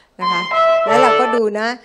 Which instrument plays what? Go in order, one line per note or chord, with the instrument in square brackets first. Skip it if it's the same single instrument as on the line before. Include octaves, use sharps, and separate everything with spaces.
[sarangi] C6
E5
[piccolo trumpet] A4 [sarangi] D5